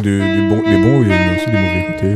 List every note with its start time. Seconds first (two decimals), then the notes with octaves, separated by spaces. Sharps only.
0.20 E4
0.64 E4
1.09 D#4
1.54 D#4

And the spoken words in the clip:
du, du bon, des bons et mais aussi des mauvais côtés